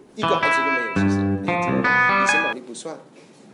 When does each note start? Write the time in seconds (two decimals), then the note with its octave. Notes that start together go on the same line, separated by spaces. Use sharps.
0.23 E3
0.43 E4
0.96 G2
1.48 F3
1.68 C2
1.84 B3
2.09 G3
2.29 G#5